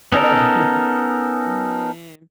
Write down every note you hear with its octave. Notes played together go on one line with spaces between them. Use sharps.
B3 C#4 D#4 A4 A#4